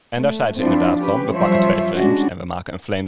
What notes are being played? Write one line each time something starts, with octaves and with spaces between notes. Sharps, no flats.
A3
F3 C4 D4 E4
C#4 G4 B4
F#2 F3 G3 C5 C#5 E5
G3 G#3 C#4 D4 F#4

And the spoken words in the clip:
En daar zeiden ze inderdaad van, we pakken twee frames en we maken een frame